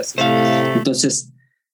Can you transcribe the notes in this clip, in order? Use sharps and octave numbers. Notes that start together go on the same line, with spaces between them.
A2 C3 A3 C5 F5